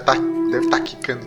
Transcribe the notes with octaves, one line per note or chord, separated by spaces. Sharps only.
E4
E4
F#4
E4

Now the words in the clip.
tá. Deve estar tá quicando